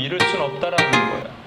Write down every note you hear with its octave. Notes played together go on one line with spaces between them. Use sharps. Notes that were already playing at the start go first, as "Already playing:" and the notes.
G4 A#4
G4 A#4
F4 G#4